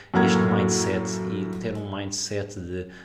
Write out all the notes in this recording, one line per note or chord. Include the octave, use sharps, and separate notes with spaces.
F#2 A2 A#3 F#5 A#5 G#6